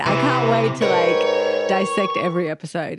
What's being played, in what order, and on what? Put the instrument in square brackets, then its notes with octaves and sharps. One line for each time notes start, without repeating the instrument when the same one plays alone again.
[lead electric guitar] C3 [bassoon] E3
[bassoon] G#2 [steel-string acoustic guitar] G4 A#4 B4 [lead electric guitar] C#5